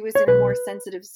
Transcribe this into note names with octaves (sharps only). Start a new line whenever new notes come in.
C#5
B1 B4